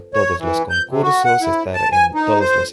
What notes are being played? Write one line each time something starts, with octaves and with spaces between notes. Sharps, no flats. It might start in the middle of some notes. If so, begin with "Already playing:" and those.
C#5
E3
G6
C3
F#4
F#5
E4
A5
G#5
D#4
C5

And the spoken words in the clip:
todos los concursos, estar en todos los